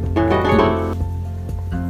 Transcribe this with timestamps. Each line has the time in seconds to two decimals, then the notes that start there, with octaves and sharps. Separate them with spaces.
0.16 A2 E3
0.30 G3 F#4 D#5
0.45 D4 G#4 C#5
0.59 A3 C4 E4